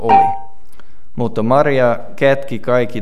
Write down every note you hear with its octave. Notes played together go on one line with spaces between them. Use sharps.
G5 A#5